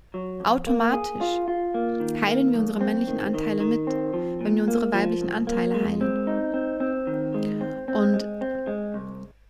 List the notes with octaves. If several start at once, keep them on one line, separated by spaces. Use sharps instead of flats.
F#3
F2
A#3
G#4
F4
F4
A#3
D#3
A#3
F#2
C4
D#3
D#3
D#3
C4
F3
A#2
A#3
F3
C2
A#3
G#3
C4
D#4
C4
C4
D#3
G#3
C4
C4
G#3
C4
G#3
C2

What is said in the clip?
Automatisch heilen wir unsere männlichen Anteile mit, wenn wir unsere weiblichen Anteile heilen. Und